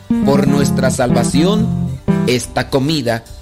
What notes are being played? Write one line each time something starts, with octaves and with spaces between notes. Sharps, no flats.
A#3
G#3
G3
F3 G#3
F2 C#3
E3 G3
F3
E2 C3
E3 G3